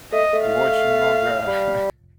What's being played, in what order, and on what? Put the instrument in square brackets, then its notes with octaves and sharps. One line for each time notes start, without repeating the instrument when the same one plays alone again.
[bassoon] A3 [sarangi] D#5
[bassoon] A3
[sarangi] F5
[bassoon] G3